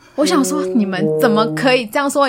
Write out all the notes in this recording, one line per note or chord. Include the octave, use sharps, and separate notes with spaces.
F#3
D#3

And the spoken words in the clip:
我想说，你们怎么可以这样说？